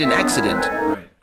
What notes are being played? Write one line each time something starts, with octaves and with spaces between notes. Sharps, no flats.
G#3 A#3 C4 F4 E5
F#3 B3 D4
A#2 E3 F#3 C#4 E4
D#3 F#3 G#3 C4 B4 C5
B2 D#4 A4 G#5
A3 A#3 C#4 D#4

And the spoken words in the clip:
an accident? Right.